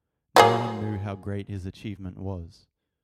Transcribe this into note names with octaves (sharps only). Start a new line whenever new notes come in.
F#3 A#3 G#4